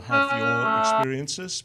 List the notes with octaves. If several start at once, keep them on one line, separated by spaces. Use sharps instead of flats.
C#4
C#4
A3